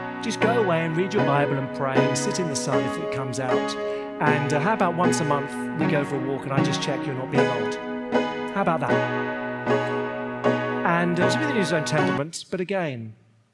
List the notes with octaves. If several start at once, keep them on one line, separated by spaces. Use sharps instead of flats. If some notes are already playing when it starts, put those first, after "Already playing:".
Already playing: B2 F#3 C#4
B2 F#3 C#4 B4
C#3 B3 D#4 G#4 B4
C#3 B3 D#4 G#4 B4
G#3 C#4 G#4 D#5
G#3 C#4 G#4 D#5
B2 B3 G#4
B2 B3 G#4
D#3 F#3 C#4
D#3 F#3 C#4
B3 D#4 G#4 B4
B3 D#4 G#4 B4
B2 B3 D#4 G#4 C#5
B2 B3 D#4 G#4 C#5
B2 B3 D#4 G#4 C#5
B2 B3 D#4 G#4 C#5
B2 F#3 C#4 F#4